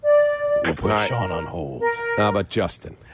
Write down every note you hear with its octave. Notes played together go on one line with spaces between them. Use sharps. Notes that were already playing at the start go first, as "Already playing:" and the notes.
D5
A#4
A#4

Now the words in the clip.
We'll put All right. Sean on hold. How about Justin?